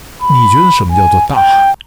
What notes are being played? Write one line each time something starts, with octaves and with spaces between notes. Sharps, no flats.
B5
G#5
G5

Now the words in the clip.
你觉得什么叫做大？